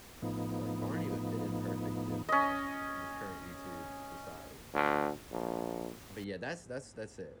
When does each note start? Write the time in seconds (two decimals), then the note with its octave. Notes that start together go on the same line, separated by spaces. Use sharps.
0.22 A2 F3 B3 D#4
2.29 C#4 D#5
4.74 D2
5.32 A#1